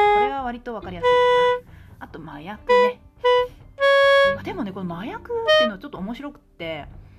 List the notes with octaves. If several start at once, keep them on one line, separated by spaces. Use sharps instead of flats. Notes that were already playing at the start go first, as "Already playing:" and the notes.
Already playing: G#4
B4
B4
B4
C#5
D#5